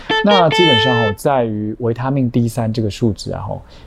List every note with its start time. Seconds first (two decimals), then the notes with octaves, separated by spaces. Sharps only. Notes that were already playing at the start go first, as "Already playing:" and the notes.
0.11 A4
0.31 A#4
0.52 A4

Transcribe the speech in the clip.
那基本上哦，在于维他命 D 三这个数值啊，吼，